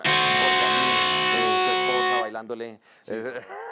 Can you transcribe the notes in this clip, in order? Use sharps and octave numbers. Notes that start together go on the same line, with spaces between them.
F#4 C5